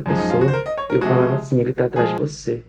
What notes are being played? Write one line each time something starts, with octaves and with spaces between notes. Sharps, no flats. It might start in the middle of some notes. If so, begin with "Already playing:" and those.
F#2 F3 G#3
D#4
F4
F#4
C5
A#4
D#5
C#5
A#4
C3 F3 G#3 F#4
F3 G#3 G#4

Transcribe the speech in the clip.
pessoa. E eu falava assim, ele tá atrás de você.